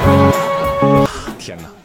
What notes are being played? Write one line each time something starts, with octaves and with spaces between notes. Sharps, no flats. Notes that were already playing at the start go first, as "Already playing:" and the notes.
F#2 C#3 G#3 C#4 C#5
C#3 G#3 C#4